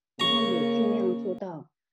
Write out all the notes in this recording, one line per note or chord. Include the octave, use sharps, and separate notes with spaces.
C#3 A#3 A#5 C#6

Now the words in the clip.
然后也尽量做到，